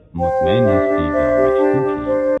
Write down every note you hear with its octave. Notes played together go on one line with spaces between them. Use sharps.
C5 G5
G4
D4 E5
D4
C5 E5
G4
D4 A5
D4
C5